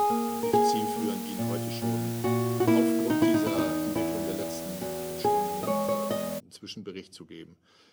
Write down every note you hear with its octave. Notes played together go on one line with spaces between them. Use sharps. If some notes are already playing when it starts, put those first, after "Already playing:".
Already playing: G#4
A#3
A#4
A#3 G#4
A#3
A#2
A#2
A#2 F#4
F#4
A#3 E4
D#3 D#4
E4
D#4
E4
E2
D#4
E2 E4
E2
E2 F#4
E2 G#4
D#5
G#3 C#5
C#5
E2 D#5